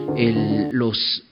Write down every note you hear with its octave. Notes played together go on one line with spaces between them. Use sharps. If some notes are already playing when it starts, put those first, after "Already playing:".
Already playing: D3 F4 G#4
D2
F3
D2
D3